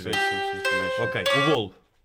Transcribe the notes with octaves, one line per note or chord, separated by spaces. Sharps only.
G4
C5
C#4 D6